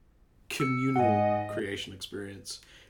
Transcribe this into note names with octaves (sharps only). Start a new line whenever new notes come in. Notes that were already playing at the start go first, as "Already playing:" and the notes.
E6 C#7
G#2 D#5 F#5 G#5